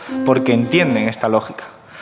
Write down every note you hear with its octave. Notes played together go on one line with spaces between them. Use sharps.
C4
C4
A#3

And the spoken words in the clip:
porque entienden esta lógica.